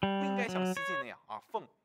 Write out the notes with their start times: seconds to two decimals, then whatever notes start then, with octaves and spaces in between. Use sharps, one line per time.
0.03 G3
0.49 F#3
0.77 C#5